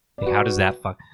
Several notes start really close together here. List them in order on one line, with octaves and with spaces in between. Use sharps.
D5 B4 F#4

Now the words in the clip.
Like, how does that fuck?